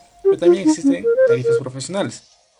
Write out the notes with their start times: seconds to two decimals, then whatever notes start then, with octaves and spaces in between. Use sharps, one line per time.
0.25 G4
0.45 F4
0.64 D#4
0.83 C#4
1.04 A#4
1.16 C5
1.28 A#4
1.44 A#4